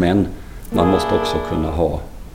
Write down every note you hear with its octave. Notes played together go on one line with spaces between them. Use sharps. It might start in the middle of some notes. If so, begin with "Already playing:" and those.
A#3 D4 E4 G#4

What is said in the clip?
Men man måste också kunna ha